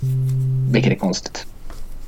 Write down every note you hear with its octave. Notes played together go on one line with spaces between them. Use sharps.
C3